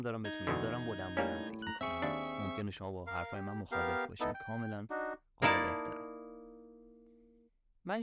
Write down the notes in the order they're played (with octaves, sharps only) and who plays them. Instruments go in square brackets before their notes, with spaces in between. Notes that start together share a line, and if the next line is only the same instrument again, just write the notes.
[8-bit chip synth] D#4 G#6
[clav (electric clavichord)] E2 B2 D3
[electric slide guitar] A2 [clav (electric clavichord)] G3 A#3 C#4
[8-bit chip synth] A#5 F#6
[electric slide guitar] C4 G#4 [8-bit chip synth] E5 C#6
[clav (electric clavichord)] D#2 D4
[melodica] A#4 F5
G4
B3 G4 A#4 F5
B3 D#4 E4 A4
G5
D4 D#4 F#4
[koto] A#3 D#4 E4 D5 A5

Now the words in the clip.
دارم بهتون میگم دارم بلند بلند فکر می‌کنم. ممکنه شما با حرفای من مخالف باشین. کاملا قابل احترام. من